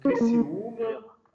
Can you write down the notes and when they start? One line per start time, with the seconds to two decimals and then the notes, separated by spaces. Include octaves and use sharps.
0.05 C#4
0.10 B4
0.15 A#4
0.21 A#3